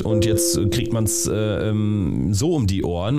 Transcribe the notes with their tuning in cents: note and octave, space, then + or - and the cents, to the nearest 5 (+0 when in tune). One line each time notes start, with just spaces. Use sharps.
F4 -40 C5 -15